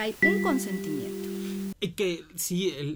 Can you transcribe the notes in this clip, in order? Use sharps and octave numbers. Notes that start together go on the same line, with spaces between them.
G3 F4 G4 B6